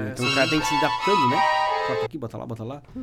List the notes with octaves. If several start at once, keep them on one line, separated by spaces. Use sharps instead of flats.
C#6 E6 F6 G6
A5 B5 C#6
B5 C#6 D#6 E6
D#5 G5 A#5 B5 C#6
G#4 A4 C5